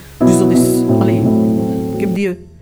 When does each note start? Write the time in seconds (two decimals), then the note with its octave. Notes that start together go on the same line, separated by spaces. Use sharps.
0.20 B2 F#3 B3 E4
0.54 B2 F#3 B3 E4
0.88 A2 F#3 A3 C4 E4
1.23 A2 F#3 A3 C4 E4
1.57 F#3 A3 C4
1.92 F#3 A3 C4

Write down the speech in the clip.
Dus dat is, allee, ik heb die